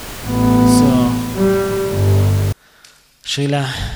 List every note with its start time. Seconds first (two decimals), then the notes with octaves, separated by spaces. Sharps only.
0.25 A1 B3
1.36 G3
1.88 G1